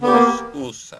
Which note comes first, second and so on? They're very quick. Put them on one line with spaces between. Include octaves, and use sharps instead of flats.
B3 G4 A#3